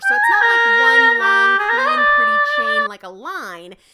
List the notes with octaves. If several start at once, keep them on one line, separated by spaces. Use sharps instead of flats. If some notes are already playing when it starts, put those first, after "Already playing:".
G5
G#5
A#5
G#5
A#4
G4
G#4
A#4
C5
D#5
D5